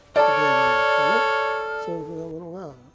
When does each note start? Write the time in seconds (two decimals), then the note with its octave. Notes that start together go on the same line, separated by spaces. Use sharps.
0.16 A4 C#5 D5 A5 F6